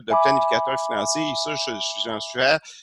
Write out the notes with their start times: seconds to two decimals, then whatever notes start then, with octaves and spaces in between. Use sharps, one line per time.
0.10 E5 G#5 B5 D6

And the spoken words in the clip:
de planificateur financier, et ça, j'en suis à